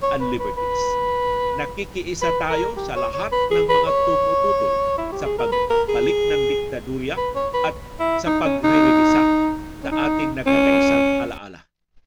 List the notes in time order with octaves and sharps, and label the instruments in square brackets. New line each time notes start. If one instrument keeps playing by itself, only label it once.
[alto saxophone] C#5
B4
B4
B4
B4
A#4
G4
C#5
C#5
B4
G#4
B4
C#5
E4
G4
G#4
A#4
B4
A#4
G#4
B4
C#5
B4
E4
D#4
C#4
D#4
C#4
D#4
C#4